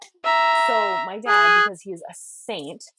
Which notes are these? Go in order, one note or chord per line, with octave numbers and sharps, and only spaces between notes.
E5 A#5
G#4 G#5 F#6